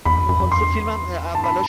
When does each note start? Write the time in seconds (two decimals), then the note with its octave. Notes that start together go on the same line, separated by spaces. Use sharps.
0.05 E2 B5
0.17 F#2
0.29 F#2
0.40 F#2
0.52 E2 C6
1.35 G2 A5
1.44 A2 B5